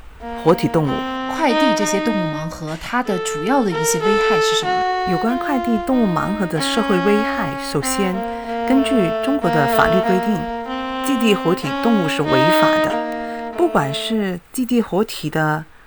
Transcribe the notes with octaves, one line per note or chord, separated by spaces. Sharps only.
A#3
C4
D#4
D#4
A4
A#4
A4
F#4
F4
D#4
C#4
C4
A#3
A#3
A3
A#3
A3
A#3
C4
C#4
D#4
A#3
A3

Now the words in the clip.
活体动物。快递这些动物盲盒，它的主要的一些危害是什么呢？有关快递动物盲盒的社会危害，首先，根据中国的法律规定，寄递活体动物是违法的，不管是寄递活体的